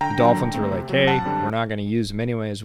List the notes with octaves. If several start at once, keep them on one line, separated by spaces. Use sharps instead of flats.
D3 G5 A#5
F#3 A#3 D4
D3
A3 C4
C3
F#3 C4
F#2 F#5 A5
D3 G3 C4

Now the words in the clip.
The Dolphins were like, "Hey, we're not going to use him anyways.